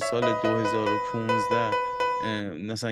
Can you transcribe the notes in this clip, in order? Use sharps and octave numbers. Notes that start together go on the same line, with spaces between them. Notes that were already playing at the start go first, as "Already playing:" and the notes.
C#5 E5
B4 D#5
B4 D#5
B4
B4
B4
B4
B4
B4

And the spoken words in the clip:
سال 2015 مثلا